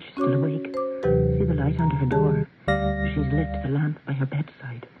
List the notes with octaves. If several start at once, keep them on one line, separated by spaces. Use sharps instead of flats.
C#4 F#4 C#5 D6
C5 D6
D#2 C3 E3 F#3 G4 B4
A#5
D#3 G3 G4 G#4 A5
D2 G3 D5 F5 A#6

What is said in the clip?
She's still awake. See the light under her door. She's lit the lamp by her bedside.